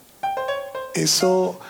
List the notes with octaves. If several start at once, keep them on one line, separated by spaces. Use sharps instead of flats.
G5
C5
C#5
C5
F5